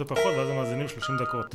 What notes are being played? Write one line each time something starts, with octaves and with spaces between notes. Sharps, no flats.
A#4 E5 B6
D#5 F6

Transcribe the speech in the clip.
או פחות, ואז הם מאזינים 30 דקות.